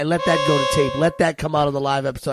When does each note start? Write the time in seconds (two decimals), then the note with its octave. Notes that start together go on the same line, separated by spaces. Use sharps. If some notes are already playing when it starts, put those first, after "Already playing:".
0.19 C5 C#5